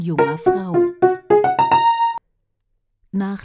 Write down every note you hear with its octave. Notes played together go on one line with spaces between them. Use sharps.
A#4
F#4
F4
F#4
G#4
F#5
A#5
A#5